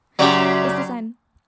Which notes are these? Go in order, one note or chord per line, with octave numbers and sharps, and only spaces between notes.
F#2 C#3 F#3 G4 D5